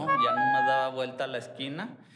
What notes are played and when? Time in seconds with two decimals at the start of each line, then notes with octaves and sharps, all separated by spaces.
0.07 C#5
0.17 D6
0.27 E5
0.37 G#5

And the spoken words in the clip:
No, ya nomás daba vuelta a la esquina